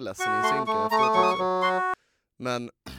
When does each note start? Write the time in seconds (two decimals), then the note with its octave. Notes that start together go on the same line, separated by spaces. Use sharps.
0.19 F#4 C#6
0.43 A3 C6
0.67 A3 C#6
0.91 A3 A#5
0.99 C#6
1.02 D#6
1.14 F#3 C#6
1.23 D#6
1.31 C#6
1.38 F#3
1.62 F#4 C6